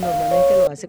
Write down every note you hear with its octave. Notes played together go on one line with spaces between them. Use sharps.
F5
C#5